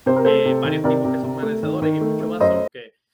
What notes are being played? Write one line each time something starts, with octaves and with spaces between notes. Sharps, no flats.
C3 C5
A#4
A3 A4 C5
C3
D#3
C3 A#4 D5
C3
C3
A3
D#3
D#3
A3
A3
F#2 C5 D#5